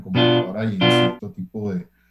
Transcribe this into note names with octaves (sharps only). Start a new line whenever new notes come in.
B2 B3 D4 F4
B2 B3 D4 F4